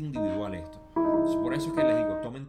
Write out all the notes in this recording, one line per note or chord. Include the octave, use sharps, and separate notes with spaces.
D#4
E4
D#4
E4
D#4